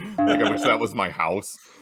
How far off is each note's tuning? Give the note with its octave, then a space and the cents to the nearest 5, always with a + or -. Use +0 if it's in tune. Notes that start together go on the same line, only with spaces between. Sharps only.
D4 +0 F5 -25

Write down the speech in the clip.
Like I wish that was my house.